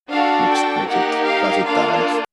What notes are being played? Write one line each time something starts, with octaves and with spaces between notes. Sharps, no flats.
D4 F#4 A4 F5
G5
A#3 D#4 G4 F#5
F5
A#3 D4 F4 A4 F5